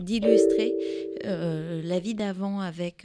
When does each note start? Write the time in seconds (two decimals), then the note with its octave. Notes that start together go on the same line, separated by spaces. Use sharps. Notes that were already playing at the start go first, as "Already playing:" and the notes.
0.22 E4 G4 A4 A#4 C#5 D5